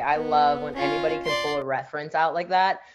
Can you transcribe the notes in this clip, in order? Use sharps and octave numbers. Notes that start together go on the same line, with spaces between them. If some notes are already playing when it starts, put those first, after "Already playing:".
B3
C#4 F4
D5 C6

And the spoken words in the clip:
I love when anybody can pull a reference out like that.